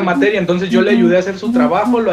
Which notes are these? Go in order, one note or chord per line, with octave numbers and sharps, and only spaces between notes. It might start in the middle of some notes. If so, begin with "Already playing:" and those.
C#4
A#3
A#3
A#3
B3
B3